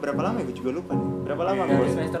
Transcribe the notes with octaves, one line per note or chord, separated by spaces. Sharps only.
F#2 C#3 G#3
F#2 C#3 G#3
F#2 C#3 G#3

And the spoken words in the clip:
berapa lama ya? Gue juga lupa nih. Berapa lama Dari gua? semester